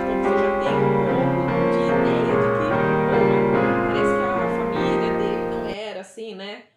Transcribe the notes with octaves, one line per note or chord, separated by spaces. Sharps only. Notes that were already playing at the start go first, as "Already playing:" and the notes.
Already playing: G3 C4 F4
G#3 C#4 G4
C#3 G3 A#3
C#3 F3 C4
F3 A#3 C#4
C3 F3 A#3 F4 G#4
A#2 G#3 C#4 G#4
D#3 G3 A#3 D#4 A#4
C#3 G3 A#3 F4
A#2 G#3 C4 F4 G#4
G#3 C#4 G#4
F3 A#3 F4
F3 A#3 D#4 G4